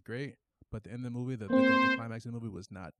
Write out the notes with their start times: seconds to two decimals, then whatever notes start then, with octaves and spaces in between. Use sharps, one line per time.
1.50 A#3 C4 C5